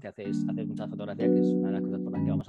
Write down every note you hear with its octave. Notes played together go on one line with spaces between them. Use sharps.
D#3 G3 A#3 D4
F#3 B3 D4 F#4 B4
G2 D#3 G#3 C#4